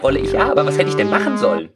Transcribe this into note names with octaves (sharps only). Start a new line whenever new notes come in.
F#1 G4
D3
G#3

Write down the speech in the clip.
Rolle, ich ja, aber was hätte ich denn machen sollen?